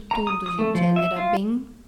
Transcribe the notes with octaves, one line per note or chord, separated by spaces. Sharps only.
A#5
D#6
D#6
A3
F3
E5
F4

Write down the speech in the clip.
tudo, gente. Era bem